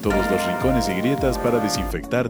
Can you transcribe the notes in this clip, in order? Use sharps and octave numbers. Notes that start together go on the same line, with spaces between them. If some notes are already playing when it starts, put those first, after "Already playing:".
C3 G#3 A#3 G4 F6 A6
F3 D4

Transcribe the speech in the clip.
todos los rincones y grietas para desinfectar